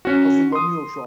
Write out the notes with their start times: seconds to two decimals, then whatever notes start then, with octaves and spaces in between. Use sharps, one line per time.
0.05 C#4 F#4
0.52 C6 D#6